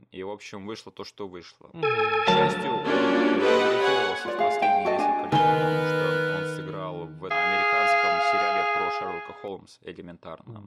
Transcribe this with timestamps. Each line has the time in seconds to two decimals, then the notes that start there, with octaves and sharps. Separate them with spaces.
1.83 A4 G#5
2.28 D2 F#3 A#4 A5
2.83 G3 A#3 C#4 D4 F4 F#4
3.39 G4 A4 B4 C5 D#5 F#5
3.79 C#5 F#5 G#5
4.25 F4 D5
4.38 G#4 F5
4.62 G5
4.85 F#4 A4 D#5
4.99 D4 G#5
5.32 D#3 B3 A#4 B4 G#5 C6
7.31 G#4 F5